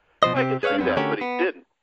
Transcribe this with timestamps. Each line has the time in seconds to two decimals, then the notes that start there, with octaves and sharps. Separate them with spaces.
0.23 B2 F3 C5 D#5
0.34 C3 C4 G4
0.63 G#4 B4 C#5 E5 F5
0.79 F2 B3 C4
0.97 D3 A3 C#4 F#4 G4 A#4
1.21 B3